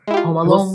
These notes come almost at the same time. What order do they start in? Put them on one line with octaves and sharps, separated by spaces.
G#3 E4 G4 F4